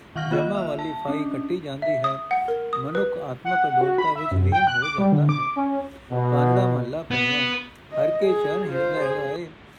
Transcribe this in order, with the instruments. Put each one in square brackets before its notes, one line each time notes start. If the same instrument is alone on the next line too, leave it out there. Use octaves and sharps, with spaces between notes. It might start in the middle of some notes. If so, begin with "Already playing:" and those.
[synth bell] D#3 F5 F#5 C#6 F6 A#6
A#3 F4 D#5
E5 E6
A5
C#4 D4
[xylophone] E5
D#6
F#5
A#4
D#6
B4
[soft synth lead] F#5
F#4
B5
E5
F#2
G5
F#6
D6
G3
D3
D6
C#4
[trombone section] B2
[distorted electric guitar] B3
[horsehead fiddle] D#5
G#4
F4 C5
G#4